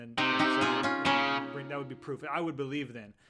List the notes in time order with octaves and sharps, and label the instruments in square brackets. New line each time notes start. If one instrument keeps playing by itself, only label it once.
[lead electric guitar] C3 [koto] C4 D#4
[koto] D#4 G4
F4 G#4
C#4 F4
[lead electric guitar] C#3 [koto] A#3 C#4